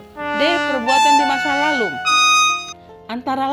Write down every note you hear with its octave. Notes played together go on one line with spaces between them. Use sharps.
D4
A5
F#5
D#6